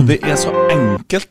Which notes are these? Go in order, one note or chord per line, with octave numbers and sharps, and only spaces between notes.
G2 F3 G4
C5